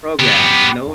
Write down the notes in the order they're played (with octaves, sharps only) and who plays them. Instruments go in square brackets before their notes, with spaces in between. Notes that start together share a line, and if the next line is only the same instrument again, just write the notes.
[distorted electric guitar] B3 G4